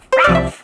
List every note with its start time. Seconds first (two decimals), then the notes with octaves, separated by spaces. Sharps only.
0.12 C5
0.24 C2 C3 F3 D5
0.35 E5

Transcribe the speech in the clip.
ruff